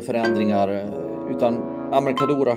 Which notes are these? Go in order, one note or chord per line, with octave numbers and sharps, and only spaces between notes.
G3 D#4 F4 C#5 G6
E2 C#3
C6 E6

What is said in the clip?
förändringar eh, utan Amerikadora